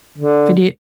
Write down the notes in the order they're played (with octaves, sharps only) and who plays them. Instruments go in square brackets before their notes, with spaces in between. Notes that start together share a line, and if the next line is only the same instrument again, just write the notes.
[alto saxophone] D3